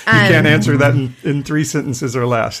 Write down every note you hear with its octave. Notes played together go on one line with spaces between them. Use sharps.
B2 A#3
A3
B2 G#3
G3
B2 A3
G#3
B2 B3
C4
B2 C#4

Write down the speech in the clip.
Um, you can't um, answer that in, in three sentences or less.